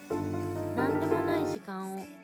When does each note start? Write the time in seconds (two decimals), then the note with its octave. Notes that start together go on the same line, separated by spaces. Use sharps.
0.10 G1 G2 D#3 F4 A4
0.33 F4
0.56 D#4
0.78 G1 G2 D#3 G4 A#4
0.89 A4
0.95 G4 A#4
1.11 F4 A4
1.28 D#4 G4